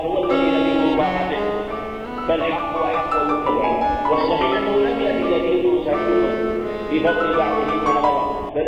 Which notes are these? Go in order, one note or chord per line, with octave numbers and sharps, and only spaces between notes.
D6
C#4 E6
F#3
G#3
A3 D6
B3
E6
D4 C#6
D6
C#6
D6
E6
D6
B5
G#5
D4 G#5
B5
C#6
C#4 B5
A5
D6
E6
D6
A3 D6
G#3
F#6
E6
A3 D6
C#6
D6
C#6
G#3 B5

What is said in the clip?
هو الذي ندين الله به. فالحق أحق ويتبع والصحيح أنه لم يأتي دليل صحيح بفضل بعضهن على بعض بل